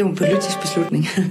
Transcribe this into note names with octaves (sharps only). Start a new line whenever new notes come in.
D5
G4 C#5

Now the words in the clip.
jo en politisk beslutning.